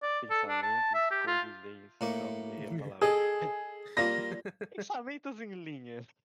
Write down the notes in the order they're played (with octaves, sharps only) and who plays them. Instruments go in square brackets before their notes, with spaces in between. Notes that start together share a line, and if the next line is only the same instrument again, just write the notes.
[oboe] D5
A4
D4
A5
E5
G4
F4
[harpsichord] A2 A#3 C#6
[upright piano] G#4 [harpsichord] A4 D#5 G5
[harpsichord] G3 A#3 F4 [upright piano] A#6